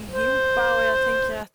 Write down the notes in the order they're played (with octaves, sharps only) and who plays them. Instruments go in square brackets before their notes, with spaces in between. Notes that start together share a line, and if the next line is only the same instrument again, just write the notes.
[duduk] C5